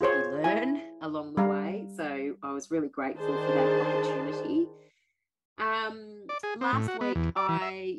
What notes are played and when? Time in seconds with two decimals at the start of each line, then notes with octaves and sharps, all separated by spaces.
0.01 F4 G#4 C5 C#5
0.44 E4 G#5
1.37 G3 F5 A#5
3.18 D#3 D4 G#4 C5 A5
6.29 D5
6.43 G#4
6.61 C4
6.73 A2
6.88 F#4
7.01 B3
7.15 E2
7.37 D5
7.49 E3
7.62 E5